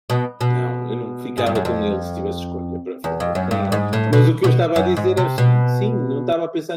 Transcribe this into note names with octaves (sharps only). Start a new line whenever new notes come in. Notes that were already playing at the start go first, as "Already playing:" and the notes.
B2
B2
G#2
G2
F#2
F2
E2
F2
F#2
G2
G#2
A2
B2
B2
F#2
G#2
C3
B2